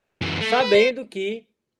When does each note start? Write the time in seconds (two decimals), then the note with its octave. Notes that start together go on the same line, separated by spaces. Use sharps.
0.22 F#2 E3
0.41 A3
0.61 B4
0.75 C5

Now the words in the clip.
sabendo que